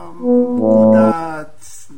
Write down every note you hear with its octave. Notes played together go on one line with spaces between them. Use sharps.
B3
A2